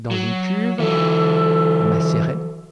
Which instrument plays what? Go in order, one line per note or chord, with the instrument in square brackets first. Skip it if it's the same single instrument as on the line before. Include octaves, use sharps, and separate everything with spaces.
[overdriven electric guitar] F#3
[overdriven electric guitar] E3 F#3 [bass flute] A4